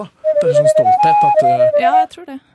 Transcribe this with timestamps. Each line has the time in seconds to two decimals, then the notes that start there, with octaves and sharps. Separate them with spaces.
0.25 D#5
0.35 D5
0.44 B4
0.54 D5
0.64 D#5
0.75 D#5
0.84 F#5
0.98 G#5
1.36 D#5
1.43 F5
1.58 D#5
1.72 D5
1.82 F5
1.92 F#5